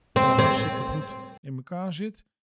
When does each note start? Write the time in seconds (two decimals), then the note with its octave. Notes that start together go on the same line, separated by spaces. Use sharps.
0.16 C4
0.39 C4